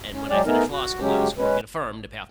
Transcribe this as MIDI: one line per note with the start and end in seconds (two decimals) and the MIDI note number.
0.13 0.28 61
0.30 0.42 54
0.30 0.42 56
0.30 0.42 67
0.30 0.42 68
0.30 0.42 74
0.46 0.63 57
0.46 0.63 59
0.46 0.63 63
0.46 0.63 68
0.46 0.63 70
0.71 1.00 66
1.00 1.28 49
1.00 1.28 54
1.00 1.28 56
1.00 1.28 61
1.00 1.28 67
1.38 1.57 56
1.38 1.57 61
1.38 1.57 71